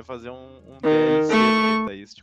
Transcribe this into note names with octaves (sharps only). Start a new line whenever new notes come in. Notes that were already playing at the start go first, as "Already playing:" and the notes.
D#3
A3 C#6